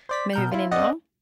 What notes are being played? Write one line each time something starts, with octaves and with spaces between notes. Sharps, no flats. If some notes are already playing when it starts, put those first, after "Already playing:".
C5 D5 B6
B2 A#4 G6
E4 F4
C4 D5 D#5 F#5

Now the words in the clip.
med hun venninna.